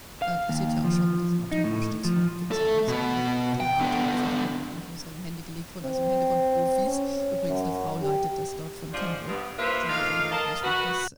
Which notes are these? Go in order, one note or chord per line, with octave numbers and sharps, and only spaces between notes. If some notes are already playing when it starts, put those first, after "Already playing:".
F5
D#2
F3
D#4
A2
F3
A3 A4
B2 B3
G5
D3 B3
C4
C#4
F#2
G4
G#2 F3 D4 C5
G2 B3
A#3 E4 F4 B4 C5
A3 A#3 D#4 F4 F5
A#4 D#5 F5 A5
F#4 B4